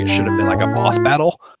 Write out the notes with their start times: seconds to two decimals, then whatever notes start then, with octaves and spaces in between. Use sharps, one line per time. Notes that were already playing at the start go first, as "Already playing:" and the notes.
Already playing: G2 D4
0.09 G3
0.26 E4
0.42 C#4
0.54 G2
0.58 A2 C#4
0.74 A#2 G3
0.90 A2 F4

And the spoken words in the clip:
it should have been like a boss battle,